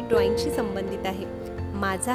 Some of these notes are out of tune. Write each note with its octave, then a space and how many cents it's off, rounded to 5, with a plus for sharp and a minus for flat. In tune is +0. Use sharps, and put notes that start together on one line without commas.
A#4 +10